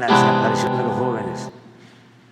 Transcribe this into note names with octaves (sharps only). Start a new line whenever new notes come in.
C3 E3 G#3 B3 D4 G4